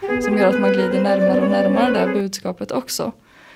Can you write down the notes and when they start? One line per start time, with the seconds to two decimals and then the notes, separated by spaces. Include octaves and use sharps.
0.01 G4
0.07 B3 G#4
0.22 G#4
0.30 G4
0.36 C4 G#4
0.49 B3 B4
0.62 B4
0.76 A#4
0.90 C4 C5
1.05 D5
1.18 D5
1.26 C4
1.31 B3 C#4 D5
1.40 C#5
1.48 D5
1.68 C#4
1.73 C4 C#5
1.84 B4
1.94 A4
2.04 G#4